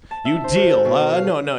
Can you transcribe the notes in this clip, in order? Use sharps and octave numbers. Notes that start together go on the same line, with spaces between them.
A5
E5
C5
F#4
A4
B2
B2
F5